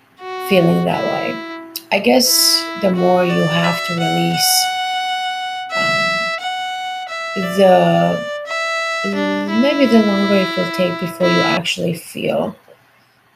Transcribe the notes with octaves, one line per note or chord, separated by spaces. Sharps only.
F#4
E4
E4
F#4
D5
E5
F#5
F#5
E5
F#5
E5
D5
E5
D4
E4
E4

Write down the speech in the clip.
feeling that way. I guess the more you have to release, um, the maybe the longer it will take before you actually feel